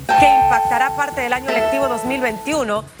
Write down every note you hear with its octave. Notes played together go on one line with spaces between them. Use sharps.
A4 G5
A4 E5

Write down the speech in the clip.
que impactará parte del año lectivo 2021